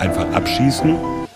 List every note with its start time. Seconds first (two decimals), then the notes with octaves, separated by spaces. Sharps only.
0.06 F2 E3 B3 D4 E5
0.42 F5
0.78 C3 E3 B3 G5
1.03 B5